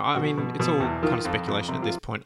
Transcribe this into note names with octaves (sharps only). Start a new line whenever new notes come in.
B2 F#4
B2
B2
E2
D#3 F4
F2
F2
C3
F4